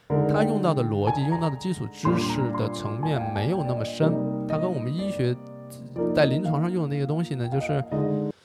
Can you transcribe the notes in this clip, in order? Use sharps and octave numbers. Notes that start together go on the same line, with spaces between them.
D3 G#3 D#4 A#4
G5
G#5
A#5
A#2 G3 D4 C6
A#5
C6
G#5
F5
G5
G#5
G5
D5
D#5
C3 G3 A#3 D#4 D#5
D#5
D5
F3 A#3 D#4 D5
D#5
F5
G5
F5
D#5
F5
D3 G#3 D#4 D#5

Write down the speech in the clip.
它用到的逻辑、用到的基础知识的层面没有那么深，它跟我们医学在临床上用的那个东西呢，就是，